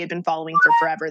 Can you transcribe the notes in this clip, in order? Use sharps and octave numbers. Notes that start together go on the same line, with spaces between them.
D6
F#6
A#5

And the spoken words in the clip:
had been following for forever.